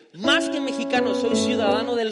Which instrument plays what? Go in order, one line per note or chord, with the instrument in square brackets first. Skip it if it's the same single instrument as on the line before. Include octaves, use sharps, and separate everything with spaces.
[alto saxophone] C#4 [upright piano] E4
[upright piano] B3
A3
B3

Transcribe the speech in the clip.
más que mexicano, soy ciudadano del